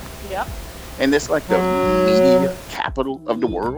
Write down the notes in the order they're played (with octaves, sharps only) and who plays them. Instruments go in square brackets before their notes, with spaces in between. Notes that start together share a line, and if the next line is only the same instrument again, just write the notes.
[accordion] F#3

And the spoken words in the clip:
Yep. and it's like the media capital of the world.